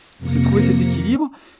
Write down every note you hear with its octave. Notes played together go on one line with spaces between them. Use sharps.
F2 C3 A#3 A#6 C#7